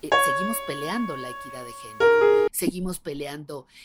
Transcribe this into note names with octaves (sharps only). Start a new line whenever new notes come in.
C#5
A#4
G#4